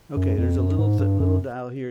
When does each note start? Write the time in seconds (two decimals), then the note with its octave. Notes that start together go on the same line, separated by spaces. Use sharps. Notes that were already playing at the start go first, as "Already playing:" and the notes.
0.17 F#2
0.38 F2
0.58 F#2
0.79 G#2
0.99 G2
1.20 F#2